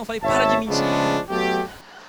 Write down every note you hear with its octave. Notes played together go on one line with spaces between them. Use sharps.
G#1 C#5 E5 A5
C#3 F3 G#3 A3 B3 D4
F#3 A3 B3 G4